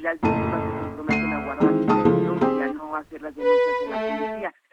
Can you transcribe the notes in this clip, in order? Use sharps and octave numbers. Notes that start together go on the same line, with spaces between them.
F#1 F2 A2 A3 A5 D#7
D2 C7 D#7
D#3 E3 G#3 C4
C#2 D#3 G#3 A5 D#6
C#3 E3 F3 G#3 A3
C4 G4 G#4
B4
A3